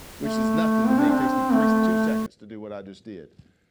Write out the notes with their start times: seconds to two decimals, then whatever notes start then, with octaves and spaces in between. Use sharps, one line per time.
0.20 A3
0.87 C4
0.98 D4
1.10 C4
1.52 A3